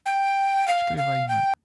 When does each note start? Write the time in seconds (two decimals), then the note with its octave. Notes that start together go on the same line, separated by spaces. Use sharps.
0.06 G5
0.67 F5
0.97 F5
1.28 G5